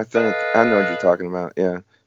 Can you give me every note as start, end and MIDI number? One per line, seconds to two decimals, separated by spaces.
0.15 1.15 69
0.15 1.15 71
0.15 1.15 75
0.15 1.15 77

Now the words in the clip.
I think. I know what you're talking about. Yeah.